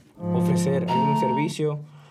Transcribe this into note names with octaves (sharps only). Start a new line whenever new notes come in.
G#2 F3
A3 A#5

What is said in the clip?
ofrecer algún servicio,